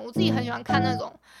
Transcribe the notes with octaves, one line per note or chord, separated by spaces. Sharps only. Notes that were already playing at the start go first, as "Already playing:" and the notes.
A2 E3
G#2 E3 F#5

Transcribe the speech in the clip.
我自己很喜欢看那种